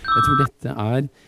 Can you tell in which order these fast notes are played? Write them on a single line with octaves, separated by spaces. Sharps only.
G6 E6 D6